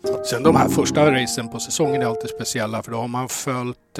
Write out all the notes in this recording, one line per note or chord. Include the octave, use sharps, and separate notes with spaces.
G4 D#5
C2 F#2
A#3 G5
A4 F5